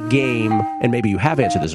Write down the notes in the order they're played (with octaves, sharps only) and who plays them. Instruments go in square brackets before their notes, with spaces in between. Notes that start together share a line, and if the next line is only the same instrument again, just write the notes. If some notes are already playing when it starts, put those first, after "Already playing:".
Already playing: [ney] D#4
[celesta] G5
[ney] F4
[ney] D#4 [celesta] F5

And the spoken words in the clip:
game, and maybe you have answered this